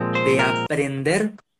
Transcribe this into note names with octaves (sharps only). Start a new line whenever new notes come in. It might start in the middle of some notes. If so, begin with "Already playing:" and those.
Already playing: A#2 F3 G#3 C4
C5
A#4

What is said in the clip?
de aprender